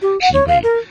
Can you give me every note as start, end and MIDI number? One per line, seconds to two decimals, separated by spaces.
0.02 0.20 67
0.21 0.30 78
0.34 0.47 73
0.48 0.58 77
0.63 0.78 70